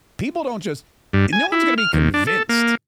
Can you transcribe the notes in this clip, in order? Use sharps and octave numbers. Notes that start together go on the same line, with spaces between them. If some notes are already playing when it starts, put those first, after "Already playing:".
G2
G#5
E4
F6
D#2
D4
A4
A#3